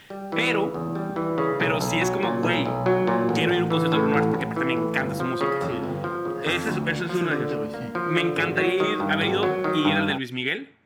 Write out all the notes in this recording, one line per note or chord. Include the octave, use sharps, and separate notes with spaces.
G3
E3
C#3
E2
G3
E3
C#3
B1
B1
F#3
A#2
B1
B1
F#3
A#2
A1
A1
E3
A2
A1
A1
E3
A2
G1
F3
C#3
F2
G1
F3
C#3
F2
D2
A#3
F3
D3
D2
A#3
F3
D3
G#1
F#3
D#3
G2
G#1
F#3
D#3
G2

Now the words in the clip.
Pero, pero sí es como, güey, quiero ir a un concierto de Bruno Mars porque aparte me encanta su música. Sí. Ese es, ese es uno de ellos. sí. Me encantaría ir, haber ido y ir al de Luis Miguel.